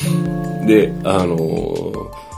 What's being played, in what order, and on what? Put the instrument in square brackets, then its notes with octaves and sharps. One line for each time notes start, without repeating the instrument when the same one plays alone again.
[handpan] D3 F3 C#5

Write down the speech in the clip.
で、あのー